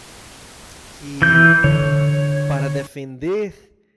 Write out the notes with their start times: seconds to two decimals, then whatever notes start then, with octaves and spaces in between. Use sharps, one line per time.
1.22 E3 G6
1.64 D3 C#5